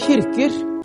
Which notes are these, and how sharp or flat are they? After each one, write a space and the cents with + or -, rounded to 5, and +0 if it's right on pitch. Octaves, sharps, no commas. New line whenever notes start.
C#4 +0 E4 +0 G#4 +0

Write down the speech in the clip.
kirker